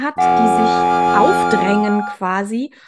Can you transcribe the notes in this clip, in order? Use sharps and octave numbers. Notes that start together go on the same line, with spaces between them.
F2 F#5 G#5 D6 F6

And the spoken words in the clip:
hat, die sich aufdrängen quasi